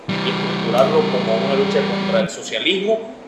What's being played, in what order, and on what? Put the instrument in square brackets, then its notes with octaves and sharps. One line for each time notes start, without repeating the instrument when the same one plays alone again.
[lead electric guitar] E3 G3